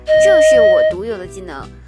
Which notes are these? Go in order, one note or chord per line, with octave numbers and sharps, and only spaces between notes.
D#5